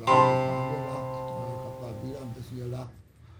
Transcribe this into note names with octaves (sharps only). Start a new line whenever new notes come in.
C3 A5 B5 C6